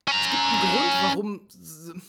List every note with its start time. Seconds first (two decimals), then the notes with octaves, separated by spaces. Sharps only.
0.08 C#4 A#5